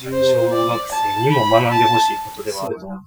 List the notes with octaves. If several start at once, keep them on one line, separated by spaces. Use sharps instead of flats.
C5
D5
A5
B5
A5